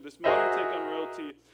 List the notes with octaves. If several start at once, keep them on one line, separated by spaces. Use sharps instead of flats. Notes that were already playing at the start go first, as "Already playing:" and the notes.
F#4 G#4 A#4 C5 D#5 E5